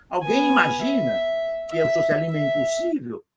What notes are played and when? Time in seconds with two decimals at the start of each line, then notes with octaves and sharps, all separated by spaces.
0.22 B3 G#5
0.82 E5
1.70 E5
2.29 E5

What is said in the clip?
Alguém imagina que o socialismo é impossível?